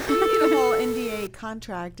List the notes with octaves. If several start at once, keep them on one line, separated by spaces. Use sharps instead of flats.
A4